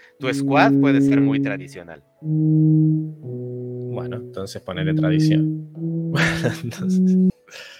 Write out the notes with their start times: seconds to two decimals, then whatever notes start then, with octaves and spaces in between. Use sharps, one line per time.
0.21 C#3
2.23 D#3
3.24 B2
4.75 D#3
5.77 E3
6.78 F#3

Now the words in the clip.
tu squad puede ser muy tradicional. Bueno, entonces ponerle tradición. Entonces-